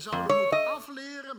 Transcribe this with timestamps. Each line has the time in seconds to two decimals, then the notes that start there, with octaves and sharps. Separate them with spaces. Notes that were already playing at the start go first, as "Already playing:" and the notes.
0.12 F2
0.29 C#5
0.52 D#5